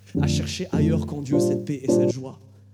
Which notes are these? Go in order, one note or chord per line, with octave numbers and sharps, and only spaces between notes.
F2 D3 A3
F2 D3 A3
A#2 G3 D4 F4 C5
A#2 G3 D4 F4 C5